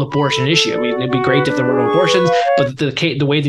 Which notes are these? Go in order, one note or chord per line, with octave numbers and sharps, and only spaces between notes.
B5
A4
A4
D5
F#4
F#4
B4
D4
G#4
C#6
B4
F5
C#5